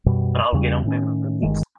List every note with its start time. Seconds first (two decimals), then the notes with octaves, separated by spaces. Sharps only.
0.06 F#2 B2 G3
0.52 E2 C#3 G3
0.84 A2 D#3 C#4
1.42 G1 D#3 G#3